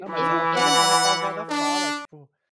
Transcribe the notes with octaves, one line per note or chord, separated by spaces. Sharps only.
E3
F#5
D4